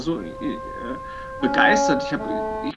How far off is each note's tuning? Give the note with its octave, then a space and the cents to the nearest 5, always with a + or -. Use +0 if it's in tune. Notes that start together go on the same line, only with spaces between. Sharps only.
C5 +15
C#4 +15
A3 -20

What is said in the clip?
so äh, begeistert. Ich, hab, ich